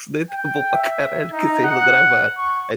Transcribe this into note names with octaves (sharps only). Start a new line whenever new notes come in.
G5
E5
D#4
F#5
C#6